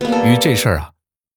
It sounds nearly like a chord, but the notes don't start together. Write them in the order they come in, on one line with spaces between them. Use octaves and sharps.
B3 A#3 G3 A4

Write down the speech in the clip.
与这事儿啊